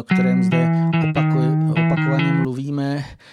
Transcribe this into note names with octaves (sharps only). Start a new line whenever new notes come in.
F#3
E3
E3
D#3
D#3
E3
D#3
E3